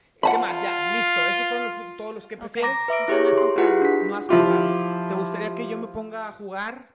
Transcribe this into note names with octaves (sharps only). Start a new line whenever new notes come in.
F4 F#5 A5 B5
A#5 D6 A#6
B4 E5 D6 D7
E4 G4 G#4 C#5
C6
E4 F4 G4 G#4 B4 F#5
D4 B6
F3 E4 F4 G4